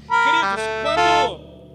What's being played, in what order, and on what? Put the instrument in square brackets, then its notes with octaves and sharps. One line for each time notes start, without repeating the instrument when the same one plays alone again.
[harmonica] A#4 B5
G3
A3
E5
F4 A4